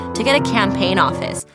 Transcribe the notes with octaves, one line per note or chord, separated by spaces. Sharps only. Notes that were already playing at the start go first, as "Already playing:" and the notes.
Already playing: F2 B4
F3
A#4
C3
F2 D5
F2
C#5
F3